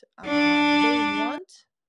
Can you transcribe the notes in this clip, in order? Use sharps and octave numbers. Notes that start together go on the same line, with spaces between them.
D4